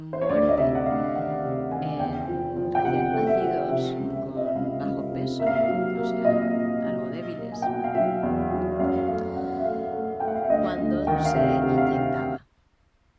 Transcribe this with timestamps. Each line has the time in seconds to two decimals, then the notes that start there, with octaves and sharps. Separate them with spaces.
0.13 C5
0.21 C#5
0.29 D2 D5
0.49 D#5
0.58 C3 E5
0.75 F#5
0.86 D2 F5
1.15 D#3 F#5
1.43 C3
1.71 D#3 G#5
1.99 E2 G5
2.28 F3
2.57 F3
2.75 G5
2.84 C3 F#5
3.13 A3
3.27 E5
3.42 F3
3.70 C3 E5
3.98 C#2
4.12 E5
4.26 C3
4.37 D#5
4.46 E5
4.55 C#2 F5
4.83 C#2
5.12 C3
5.39 A#3 E5
5.47 F5
5.54 E5
5.68 F#3
5.97 A#3
6.25 A#2 D#5
6.53 F#3
6.82 F#3
7.10 B2
7.38 A#3
7.52 G#5
7.62 B2 G5
7.73 F#5
7.84 F5
7.95 F#3 E5
8.23 E2
8.51 F#3
8.79 F#2 F5
9.08 A3 F5
9.36 F#2 F#5
9.58 E5
9.64 A3 F5
9.93 A3
10.20 A3 G5
10.28 F#5
10.35 F5
10.43 E5
10.50 D2 D#5
10.78 D2
11.07 D#3 G5
11.16 F#5
11.25 F5
11.35 C3 E5
11.63 C3
11.78 F5
11.92 C3